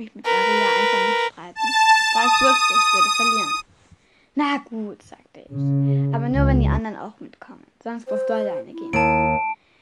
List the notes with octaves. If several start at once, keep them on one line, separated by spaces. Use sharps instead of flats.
A#4 B4
A5
D#6
C#3
C#2
C5
E4
D#2 A5 D7